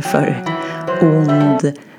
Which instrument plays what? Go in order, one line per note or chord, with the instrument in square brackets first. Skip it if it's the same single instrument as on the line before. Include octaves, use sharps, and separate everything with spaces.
[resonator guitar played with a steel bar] F#3 [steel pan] G5
[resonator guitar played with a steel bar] E3 [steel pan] B5
[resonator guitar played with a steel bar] F#3 [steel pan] C5
[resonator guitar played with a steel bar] G3 [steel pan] E5
[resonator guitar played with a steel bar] A3